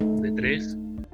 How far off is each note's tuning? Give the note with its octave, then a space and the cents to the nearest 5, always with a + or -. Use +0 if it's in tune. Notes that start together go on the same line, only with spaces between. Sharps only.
A3 -25 D#4 +0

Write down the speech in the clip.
de tres,